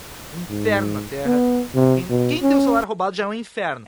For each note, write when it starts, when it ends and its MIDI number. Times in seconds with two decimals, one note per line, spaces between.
0.49 1.05 44
1.25 1.62 59
1.75 1.97 48
2.10 2.34 47
2.43 2.79 61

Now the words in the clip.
Um inferno na Terra. Quem, quem tem o celular roubado já é um inferno.